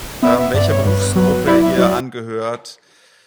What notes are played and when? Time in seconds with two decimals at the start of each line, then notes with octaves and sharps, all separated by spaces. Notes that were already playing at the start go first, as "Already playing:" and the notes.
0.22 B3 E5
0.38 E5
0.54 G2 D5
0.69 C#5
0.85 G2 B4
1.16 F#3 B4
1.47 E4 D5
1.62 E5
1.77 F#3 D5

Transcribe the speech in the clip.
ähm, welcher Berufsgruppe ihr angehört,